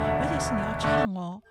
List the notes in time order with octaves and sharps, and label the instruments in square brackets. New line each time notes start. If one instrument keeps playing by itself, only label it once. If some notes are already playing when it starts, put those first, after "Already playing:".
Already playing: [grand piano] E1 D2 D3 A3
D3 A3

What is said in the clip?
而且是你要唱哦。